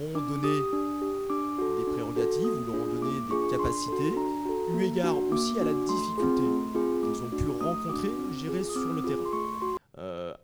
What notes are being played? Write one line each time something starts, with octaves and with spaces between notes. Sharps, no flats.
D4 D6
G4 D#6
D4
G4
D4 D6
F#4 A4
D4
F#4 A4
A#3 D#6
D4 F4 G#4
A#3 D6
D4 F4 G#4 C#6
D4 C6
F#4 A4
D4 A#5
F#4 A4
A#3
D4 F#4
A#3 D6
D4 F#4
A3 C6
C4 F4 G#4
A3
C4 F4 G#4
A3 D6
D4 F#4
A3 D#6
D4 F#4 D6
C4
F4 G#4
D#6
C4 D6
F4 G#4
C6
A3 C#6
F#4 C6